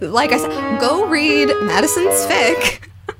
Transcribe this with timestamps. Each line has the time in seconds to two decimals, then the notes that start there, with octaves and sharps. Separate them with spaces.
0.21 D#3
0.56 C#4
0.96 B3
1.28 G#4
1.69 B4
2.04 G2
2.34 B4